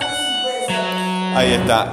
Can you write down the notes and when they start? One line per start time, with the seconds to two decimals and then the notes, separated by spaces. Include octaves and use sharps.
0.02 F#5
0.70 F#3